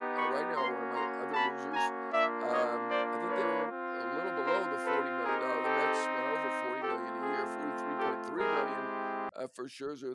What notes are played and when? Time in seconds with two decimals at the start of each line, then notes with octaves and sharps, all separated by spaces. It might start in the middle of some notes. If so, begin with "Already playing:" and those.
Already playing: B3 D#4 G4
0.16 B5 C#6
0.55 A#3 C#4 F#4 A#5 C6
0.94 A#5 C6
1.34 A5 B5
1.73 G#5 A#5
2.12 A#3 D4 F4 D5 E5
2.51 C#5 D#5
2.90 C5 D5
3.29 B4 C#5
3.68 C4 F4
4.46 A#4 C5
4.85 A4 B4
5.25 C4 D#4 G4 G#4 A#4
5.64 G4 A4
6.81 A3 C4 F4 G4 A4
7.21 G#4
7.98 G4 A4
8.37 G#3 C4 E4 G4 G#4 A#4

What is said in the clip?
uh, right now are one of my other losers, um, I think they were a little below the forty million dollar. The Mets went over forty million a year, forty three point three million uh, for Scherzer.